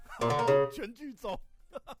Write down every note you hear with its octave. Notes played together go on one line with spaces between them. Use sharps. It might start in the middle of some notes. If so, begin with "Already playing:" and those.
A#2
D3
A#3
C#3